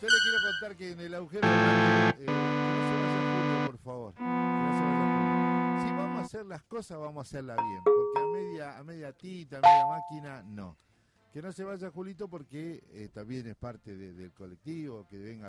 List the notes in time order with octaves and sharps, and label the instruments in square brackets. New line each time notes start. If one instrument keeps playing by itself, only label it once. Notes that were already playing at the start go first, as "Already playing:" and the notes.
[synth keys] F#6 G6
[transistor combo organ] A2 E3 F3 A3 G5 G#5
D3 B3
[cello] F3 B3
[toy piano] A#5
G#4
A#5
[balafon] F5 A5